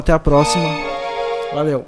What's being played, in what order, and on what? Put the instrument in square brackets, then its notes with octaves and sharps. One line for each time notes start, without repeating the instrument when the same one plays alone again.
[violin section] A#3 D4 A5 D#6 C#7
G#4 A#4 C#5 F5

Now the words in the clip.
Até a próxima. Valeu.